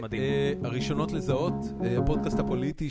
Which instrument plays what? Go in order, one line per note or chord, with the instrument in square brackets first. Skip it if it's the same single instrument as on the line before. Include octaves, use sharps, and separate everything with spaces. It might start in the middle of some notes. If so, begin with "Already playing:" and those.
[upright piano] C#2
C#2
F#3
C#3
C#2
C#2
F#3
C#3
C#2
C#2
F#3
C#3
C#2
C#2
F#3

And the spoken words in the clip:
מדהים. והראשונות לזהות, אה, הפודקאסט הפוליטי